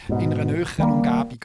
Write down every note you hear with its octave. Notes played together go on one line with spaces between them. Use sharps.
G#2 B2
D#3 G3 G#3 A#3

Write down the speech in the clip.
in einer näheren Umgebung.